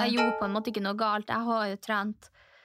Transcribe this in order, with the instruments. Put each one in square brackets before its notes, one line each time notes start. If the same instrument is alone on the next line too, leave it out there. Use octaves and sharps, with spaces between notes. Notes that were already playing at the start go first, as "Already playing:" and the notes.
[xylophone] A4 D#5 G#5 A5 F6 D7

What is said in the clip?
jeg gjorde på en måte ikke noe galt. Jeg har jo trent